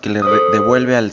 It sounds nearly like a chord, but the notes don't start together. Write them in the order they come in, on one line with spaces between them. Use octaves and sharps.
D#6 C5 A4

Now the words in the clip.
que le devuelve al